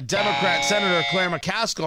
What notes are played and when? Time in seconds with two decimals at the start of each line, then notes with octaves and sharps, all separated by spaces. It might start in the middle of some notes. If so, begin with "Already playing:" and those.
0.17 F5 G#5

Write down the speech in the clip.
Democrat Senator Claire McCaskill